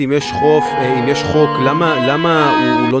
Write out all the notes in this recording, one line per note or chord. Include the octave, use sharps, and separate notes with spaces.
B3 G#4 G#5
D3 A#3 B4
C6
E4 E5
D#4 A#5 D#6 G#6